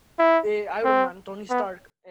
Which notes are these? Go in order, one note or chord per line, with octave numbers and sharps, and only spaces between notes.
E4
C4
B3